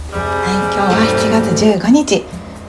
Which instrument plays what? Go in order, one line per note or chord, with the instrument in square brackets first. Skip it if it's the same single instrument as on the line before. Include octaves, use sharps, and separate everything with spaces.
[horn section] C3 G3 [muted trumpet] G#4
[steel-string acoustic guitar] G#2 F#3 A3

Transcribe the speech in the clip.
はい、今日は7月15日